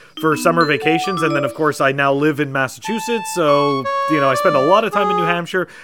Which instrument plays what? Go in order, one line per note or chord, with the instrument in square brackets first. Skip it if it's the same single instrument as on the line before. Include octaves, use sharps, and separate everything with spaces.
[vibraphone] D#4
B3
A4
F#5
D6
E4
D5
[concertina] A5
C#6
C#5
D5
G#4